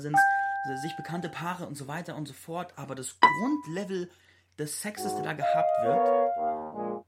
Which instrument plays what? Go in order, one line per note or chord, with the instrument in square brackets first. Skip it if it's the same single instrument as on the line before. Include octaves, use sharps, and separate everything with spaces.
[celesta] G5 G6
[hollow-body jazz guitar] B5
[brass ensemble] G#2 F#4 F#5
[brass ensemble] D#5 [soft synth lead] F5
[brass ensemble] B3 A#4 C#5
D#2
A#1 A#2 G#3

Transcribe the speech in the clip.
sind es sich bekannte Paare und so weiter und so fort. Aber das Grundlevel des Sexes, der da gehabt wird,